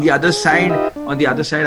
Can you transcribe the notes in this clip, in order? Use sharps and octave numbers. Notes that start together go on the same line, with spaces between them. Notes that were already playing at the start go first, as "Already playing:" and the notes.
G#4
E3 D4 F4 G4
D#4 F4 G4 B4 D#5 E5
D4
A#3